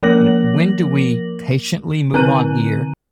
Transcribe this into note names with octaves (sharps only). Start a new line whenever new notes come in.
F3 A#3 A#4 D6 A#6 F#7
D3 C4 B4 A#5 F#6 D#7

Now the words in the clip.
you know, when do we patiently move on here?